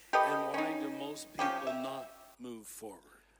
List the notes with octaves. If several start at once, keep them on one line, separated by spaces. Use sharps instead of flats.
G4 A4 B4 D#5
C#4 D#4
F3 C#4 G4
E5